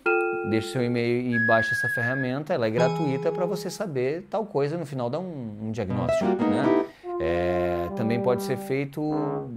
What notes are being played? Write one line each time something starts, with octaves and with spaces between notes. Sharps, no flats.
F4 A4 G5 F6 D#7 E7
G#6
E3 G#4 G#5
B2
E5
G3 A#3 D4 F4 F#4
G#3 A#3 B3 D4 D#4
A3 B3 D#4 E4 G4
F4
G3
C#2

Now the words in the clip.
deixe seu e-mail e baixe essa ferramenta, ela é gratuita para você saber tal coisa no final dá um, um diagnóstico, né? É, também pode ser feito,